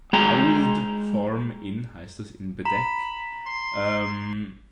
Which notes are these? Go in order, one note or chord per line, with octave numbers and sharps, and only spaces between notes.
G#3 G5 A#5
A#5 B5
C6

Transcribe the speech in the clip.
Old Farm Inn heißt das in Bedeck. Ähm,